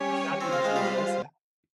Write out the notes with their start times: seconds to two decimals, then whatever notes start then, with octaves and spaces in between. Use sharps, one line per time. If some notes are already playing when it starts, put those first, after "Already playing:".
Already playing: G3 C#4 G4 C#5 G#5
0.41 C4 F4 C5 F5
0.53 A#3
0.65 G#3
0.76 G3